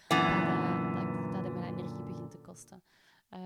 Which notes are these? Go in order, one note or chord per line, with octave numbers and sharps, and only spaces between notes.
F#2 A#2 D3 E3 B3